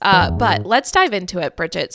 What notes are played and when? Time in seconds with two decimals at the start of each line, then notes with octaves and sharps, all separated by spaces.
0.12 E3
0.20 F#2
0.29 E2
0.37 G#2